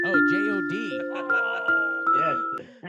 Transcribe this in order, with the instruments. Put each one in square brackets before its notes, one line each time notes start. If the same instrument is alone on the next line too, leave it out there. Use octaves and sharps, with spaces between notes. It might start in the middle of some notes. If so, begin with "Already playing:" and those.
Already playing: [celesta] F4 A6
D4 F6
D4
C5
A#4 F6
E4 F6
E4 E6